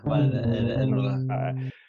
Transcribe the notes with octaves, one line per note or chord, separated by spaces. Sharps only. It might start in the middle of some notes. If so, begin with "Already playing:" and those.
D3
C3
A#2
A#2
A#2
C3